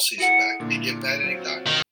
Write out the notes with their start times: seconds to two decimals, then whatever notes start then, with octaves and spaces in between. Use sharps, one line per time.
0.18 E4 G#4 A4
0.60 A#2 D3 E4
1.23 F#3 C4 F4
1.67 D#3